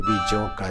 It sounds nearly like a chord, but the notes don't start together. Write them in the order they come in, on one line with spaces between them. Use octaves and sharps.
E6 D5 G5